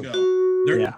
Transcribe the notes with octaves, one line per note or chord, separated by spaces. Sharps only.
F#4